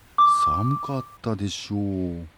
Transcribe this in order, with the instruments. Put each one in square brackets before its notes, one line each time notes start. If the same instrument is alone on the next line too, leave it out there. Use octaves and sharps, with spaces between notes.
[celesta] D6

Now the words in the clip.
寒かったでしょう。